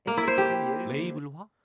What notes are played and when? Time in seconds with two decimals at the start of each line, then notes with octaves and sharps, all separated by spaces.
0.07 A#3
0.17 E4
0.28 C5
0.38 G4